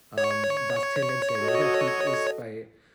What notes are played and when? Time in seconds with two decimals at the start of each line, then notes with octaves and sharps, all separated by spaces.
0.18 C#5
1.40 F#4 A4 D#5